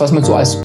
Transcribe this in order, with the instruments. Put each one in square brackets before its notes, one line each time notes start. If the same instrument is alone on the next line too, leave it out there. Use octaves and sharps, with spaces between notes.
[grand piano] G2 D#3 A#3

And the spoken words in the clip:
was man so als